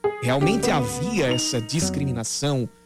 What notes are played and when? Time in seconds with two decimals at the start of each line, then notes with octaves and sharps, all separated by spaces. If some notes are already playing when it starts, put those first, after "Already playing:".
0.04 G#4
0.41 D2 C#4 G4
0.63 B3
1.28 D#4 F7
1.82 F2 F#3 B3